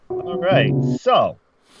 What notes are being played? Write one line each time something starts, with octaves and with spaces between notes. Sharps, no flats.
F#4
F#3
C#3
B2